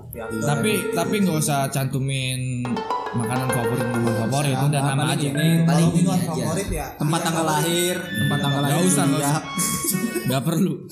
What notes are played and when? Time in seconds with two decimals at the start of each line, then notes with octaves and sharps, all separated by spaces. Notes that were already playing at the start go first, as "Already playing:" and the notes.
0.18 A4 A#4
2.65 G#3
2.76 A4
2.90 B5
3.06 G#4
3.23 A4
3.36 C4
3.49 C5
3.64 A#4
3.80 C5
3.94 F4
4.07 C5
5.35 E3 G#6
7.51 F#6
8.07 A6
8.77 C#4
9.45 C#6
9.91 F#4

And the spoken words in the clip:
Tapi tapi nggak usah cantumin makanan favorit minuman favorit. itu dan nama aja. Ini paling ini aja. ya. Tempat tanggal lahir tempat tanggal lahir Nggak usah nggak zodiak. usah. Nggak perlu.